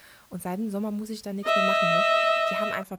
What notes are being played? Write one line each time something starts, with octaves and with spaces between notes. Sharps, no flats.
D#5 E5